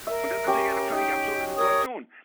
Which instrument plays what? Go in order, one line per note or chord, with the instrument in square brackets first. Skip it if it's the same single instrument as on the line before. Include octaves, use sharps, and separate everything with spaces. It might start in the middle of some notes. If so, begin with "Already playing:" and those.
[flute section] A#4 [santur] E5
[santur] C#4 G4
[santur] D#4 [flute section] G4
[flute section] A#4 C#5 D#6